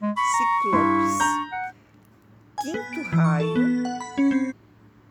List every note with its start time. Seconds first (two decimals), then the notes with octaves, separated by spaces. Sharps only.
0.02 G#3
0.17 B5 C#6
0.34 A#5
0.73 G2 E4 C6
1.20 D4 A#5 G6
1.52 F#5
2.58 G#5
2.74 B3
2.93 D7
3.13 E3
3.24 C#6
3.40 A4
3.56 B3
3.85 F#5
4.00 B5
4.18 C#4
4.31 C4